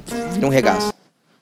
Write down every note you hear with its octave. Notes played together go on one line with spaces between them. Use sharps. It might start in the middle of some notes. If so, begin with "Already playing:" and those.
A#3
G#3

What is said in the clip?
vira um regaço.